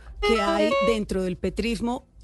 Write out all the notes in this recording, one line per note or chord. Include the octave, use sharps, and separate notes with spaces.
G#4
E5
E4
D#4
C#5